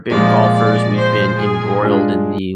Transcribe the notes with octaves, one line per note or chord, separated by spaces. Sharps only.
A#2 F3 G#3 D5
D5
C5
G#4
G#3 D4 F4 G#4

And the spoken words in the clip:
big golfers. We've been embroiled in the